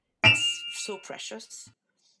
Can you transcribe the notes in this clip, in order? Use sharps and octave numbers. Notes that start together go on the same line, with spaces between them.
D7 E7 F7